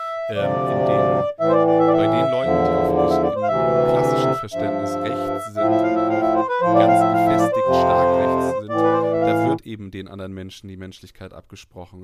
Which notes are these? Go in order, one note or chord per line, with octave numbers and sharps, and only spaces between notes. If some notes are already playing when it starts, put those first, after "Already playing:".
Already playing: E5
D2 C3 F3 D5
A2 E3 E5
C5
D5
D5
E5
D5
E5
E2 D3 F3
D5
E5
D5
C5
F5
D2 C3 E3 E5
G2 F3 E5
A2 F3 E5
E5
F5
E5
F5
E5
C5
B4
A2 F3 C5
D5
F5
E5
F5
E5
D5
C5
F2 C3 F3
A2 E3 D5
B4
C5
D5
E5
F5